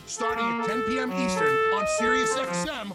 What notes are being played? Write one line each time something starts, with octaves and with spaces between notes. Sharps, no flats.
A4
A#3
A4
F#3
A4
D#5
A4
C4
F3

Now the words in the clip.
starting at 10 p.m. Eastern on SiriusXM